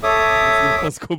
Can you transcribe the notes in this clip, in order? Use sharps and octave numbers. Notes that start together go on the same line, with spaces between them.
A4 C#5 E5 D6 D#6